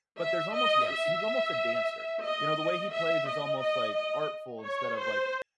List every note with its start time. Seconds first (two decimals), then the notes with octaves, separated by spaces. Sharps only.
0.21 E5
0.54 D#5
0.89 E5
2.24 D#5
2.93 E5
3.26 D#5
3.61 D#5
3.95 D#5
4.63 C#5
4.98 C5